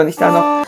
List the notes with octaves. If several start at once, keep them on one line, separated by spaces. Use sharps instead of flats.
D4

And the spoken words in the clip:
und ich da noch